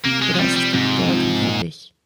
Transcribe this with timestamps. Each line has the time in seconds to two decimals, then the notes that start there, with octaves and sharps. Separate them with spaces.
0.05 C3 A#3
0.22 G#3
0.34 G#3
0.40 F3 G3 C4
0.56 G3
0.73 G#2 C3
1.07 F3 C4
1.42 A#2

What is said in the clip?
oder ist es die Bedeutung für dich?